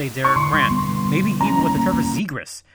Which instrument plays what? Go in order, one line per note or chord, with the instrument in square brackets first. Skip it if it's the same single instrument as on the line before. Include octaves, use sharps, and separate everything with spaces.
[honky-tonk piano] C#6
[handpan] D3 [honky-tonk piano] C6
[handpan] G3
B3
G3
G3
D3
[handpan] C#4 [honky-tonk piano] A#5
[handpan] A#3
A#3
A#3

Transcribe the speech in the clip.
a Derek Grant, maybe even with a Trevor Zegras,